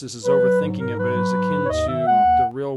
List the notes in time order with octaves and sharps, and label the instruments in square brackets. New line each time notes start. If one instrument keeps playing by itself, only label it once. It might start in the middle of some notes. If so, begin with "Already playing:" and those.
[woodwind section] F#3 B4
F#3
G#2
G#2 A#4
F#3 B4
F#3
G#2
G#2
C#5
D#2 D#5
D#3 E5
G#3 F#5
D#2